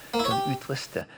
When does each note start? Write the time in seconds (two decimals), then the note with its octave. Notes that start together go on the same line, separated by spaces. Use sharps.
0.14 A#3
0.19 E4
0.25 C#5
0.31 G4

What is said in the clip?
kan utruste,